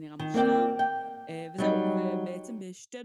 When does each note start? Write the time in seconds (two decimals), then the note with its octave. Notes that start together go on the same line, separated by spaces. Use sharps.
0.19 D#3
0.34 A#3 C4 D5 G5
0.79 G5
1.58 F#3 G3 D#4